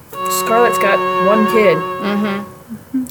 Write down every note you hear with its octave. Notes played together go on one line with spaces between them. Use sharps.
F#3 C#5